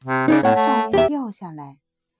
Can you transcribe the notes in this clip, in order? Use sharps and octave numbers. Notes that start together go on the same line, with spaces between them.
C3
C#3 D#4 C#5 D5
A2 C#5 F#5
A3
E2 G4 E5